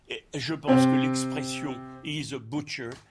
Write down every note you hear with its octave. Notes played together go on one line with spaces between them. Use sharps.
C3 C4